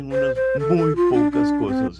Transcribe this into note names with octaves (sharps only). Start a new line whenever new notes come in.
C5
C5
A4
A4
F4
D4
D4
C4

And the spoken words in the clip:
en unas muy pocas cosas